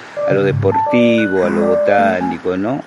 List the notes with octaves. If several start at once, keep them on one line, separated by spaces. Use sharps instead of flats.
D5
C#3
G#2
A5
D5
F#6
G#3
D5
A3
G#5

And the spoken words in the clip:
a lo deportivo, a lo botánico, ¿no?